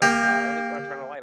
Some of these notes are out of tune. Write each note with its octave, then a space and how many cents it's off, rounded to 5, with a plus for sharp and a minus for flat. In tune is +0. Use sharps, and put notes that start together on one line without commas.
A#3 +0 G4 +30